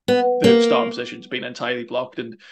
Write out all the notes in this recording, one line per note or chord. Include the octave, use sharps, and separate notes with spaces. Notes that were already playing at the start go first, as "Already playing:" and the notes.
B3
A#3